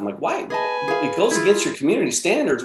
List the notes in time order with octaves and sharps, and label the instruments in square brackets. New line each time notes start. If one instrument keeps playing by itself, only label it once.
[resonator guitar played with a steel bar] G#4 D#5 A5 [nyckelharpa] B4 G#5
[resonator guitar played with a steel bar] G#4 F5
[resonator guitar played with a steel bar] E4 F4 [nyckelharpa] G#4